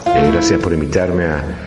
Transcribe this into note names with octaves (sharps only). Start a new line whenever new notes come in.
F4
A3
E4